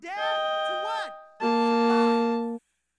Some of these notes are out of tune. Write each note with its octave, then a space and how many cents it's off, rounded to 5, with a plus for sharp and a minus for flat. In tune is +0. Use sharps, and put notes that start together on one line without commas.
D#5 +5 G5 +10
A#3 +0 A5 +0